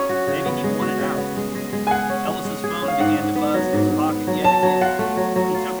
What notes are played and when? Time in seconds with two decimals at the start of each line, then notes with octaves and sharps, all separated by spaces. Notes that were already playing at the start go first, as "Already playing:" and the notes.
Already playing: F#3 C#4 G#4 C#5
0.09 F#4
0.27 C#3
0.46 B3
0.64 G#3
0.81 F#4
1.00 C#3
1.18 B3
1.37 G#3
1.55 G#3
1.73 G#3
1.87 G#5
1.91 G#4 F#5
2.09 C#4
2.27 G#3
2.45 G#3
2.64 G#4
2.82 C#4
2.88 F5
2.99 G#2 F#5
3.17 G#2
3.36 B3
3.54 F#3
3.73 G#2
3.90 G#2
4.09 B3
4.27 F#3
4.44 F#3 A5
4.63 F#3
4.81 F4 F#5
4.99 A3
5.17 F#3
5.36 F#3
5.55 F4